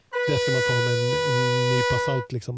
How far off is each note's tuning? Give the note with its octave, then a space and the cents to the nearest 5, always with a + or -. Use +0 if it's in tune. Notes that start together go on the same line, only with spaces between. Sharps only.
B4 -15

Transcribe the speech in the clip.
det ska man ta med en, en nypa salt liksom.